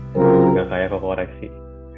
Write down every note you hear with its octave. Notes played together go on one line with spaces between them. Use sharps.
C#3 F#3 C4 F4 A#4